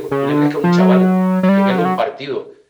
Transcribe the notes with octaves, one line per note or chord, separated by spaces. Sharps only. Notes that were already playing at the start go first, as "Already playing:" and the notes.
C#3
D3
F3
F#3
F#3
G3
F#3
F3
F#3